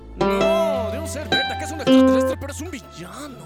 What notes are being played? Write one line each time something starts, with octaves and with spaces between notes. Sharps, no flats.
G3
E5
G5
C4